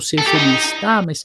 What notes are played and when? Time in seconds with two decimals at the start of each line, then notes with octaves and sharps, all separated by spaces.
0.18 A4
0.27 G4
0.35 D#4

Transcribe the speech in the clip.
ser feliz. Tá, mas